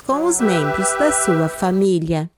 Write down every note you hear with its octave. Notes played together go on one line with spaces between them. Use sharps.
F#3
G4 B4 E5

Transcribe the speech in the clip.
com os membros da sua família.